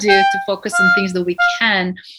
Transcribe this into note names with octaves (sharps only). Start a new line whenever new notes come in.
G5
F5
F5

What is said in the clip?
do to focus on things that we can